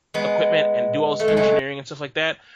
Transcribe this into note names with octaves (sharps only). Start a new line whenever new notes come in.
G#3 B3
A3
G#3
F#3 A3